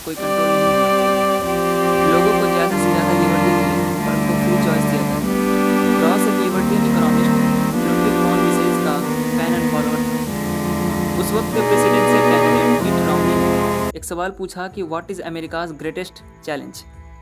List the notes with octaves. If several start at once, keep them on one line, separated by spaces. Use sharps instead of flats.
G3 C4 G4 D5
F3 C4 G4 D5
F2 D#3 G3 D4 F4
D2 D3 G3
G3 B3 D4 G4
D#2 D#3 G3 C4
F3 B3 D4 G4
D#2 D#3 B3
F2 D3 G#3
B2 B3 D#4 G#4 D5
F2 C3 F3 G#3 C4